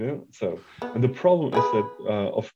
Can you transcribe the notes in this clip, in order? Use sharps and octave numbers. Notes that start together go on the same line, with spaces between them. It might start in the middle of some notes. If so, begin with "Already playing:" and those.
B3
B3 G#4 B4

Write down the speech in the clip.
know. So, and the problem is that, uh, of